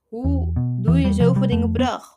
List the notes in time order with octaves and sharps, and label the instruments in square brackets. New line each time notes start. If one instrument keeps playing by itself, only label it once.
[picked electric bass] E2
B2
E2 E3
G3
C3 F3
G3
F2 A3
B3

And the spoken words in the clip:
Hoe doe je zoveel dingen per dag?